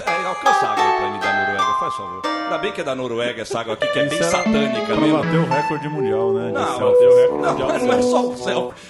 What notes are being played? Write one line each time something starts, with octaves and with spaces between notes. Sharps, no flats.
G#4 D5
G4 G#5 D6 D#6
F#4 A4 E5 A5
G#4 D#5 E5 G5
C6 D6
D#4 D5 F5
D5
D5
C7
A3
G#4
D#4
E3
A5
G4
E3
B4
D2
B3
B2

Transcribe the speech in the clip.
É, alcança água aí pra mim da Noruega, faz favor. Ainda bem que é da Noruega essa água aqui, que é Isso bem satânica pra mesmo. bater o recorde mundial, né? De Não, selfies. O recorde Não, mundial de não é só o selfie.